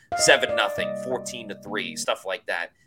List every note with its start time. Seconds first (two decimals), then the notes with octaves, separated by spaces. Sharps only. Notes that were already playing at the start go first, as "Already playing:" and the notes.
0.12 F5
0.19 D#5
0.49 D5
0.77 C3 G3 A#3 D#5
1.65 D3 G3 A#3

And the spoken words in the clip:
7 nothing, 14 to 3, stuff like that.